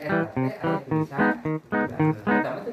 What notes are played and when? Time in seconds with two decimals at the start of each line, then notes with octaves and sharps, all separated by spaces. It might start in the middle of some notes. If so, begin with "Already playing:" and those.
0.09 E3 G3
0.37 C3
0.64 E3 G3
0.91 D#3
1.18 G#3 B3 D#4
1.45 D#3
1.72 G#3 B3 D#4
2.00 D#3
2.27 G#3 B3 D#4